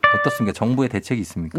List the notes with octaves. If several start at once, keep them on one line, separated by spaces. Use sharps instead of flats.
D5